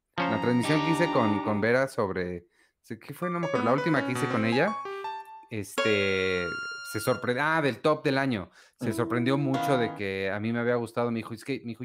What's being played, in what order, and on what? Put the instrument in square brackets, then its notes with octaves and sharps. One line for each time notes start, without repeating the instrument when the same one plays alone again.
[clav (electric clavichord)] F3 C#4 C5 [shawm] A#5
[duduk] D4 [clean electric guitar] D#4 G4
[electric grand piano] D6
C#5
B3
B4
C#4
B2
C4
G#5
C#6
G4
A5
[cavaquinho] C#5 [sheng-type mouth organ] F6
[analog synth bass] E4
[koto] D#3 B3 C#4 [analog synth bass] E4 [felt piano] F5